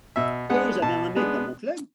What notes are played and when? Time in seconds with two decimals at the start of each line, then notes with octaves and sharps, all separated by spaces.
0.16 B2 E5
0.50 G#3 B3 D4 F#5
0.82 B2 A5
1.16 G#3 B3 D4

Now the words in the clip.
Et j'avais un mec dans mon club